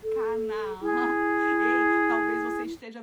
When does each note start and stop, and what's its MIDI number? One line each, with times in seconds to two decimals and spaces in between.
0.03 0.73 69
0.81 2.73 64
0.81 2.62 68